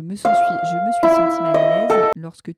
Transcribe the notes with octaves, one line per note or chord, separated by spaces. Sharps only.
F5
E4
D#5
A4